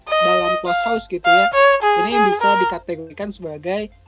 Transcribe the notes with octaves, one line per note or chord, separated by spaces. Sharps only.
D#5
F5
F5
C#5
G#4
G#4
A#4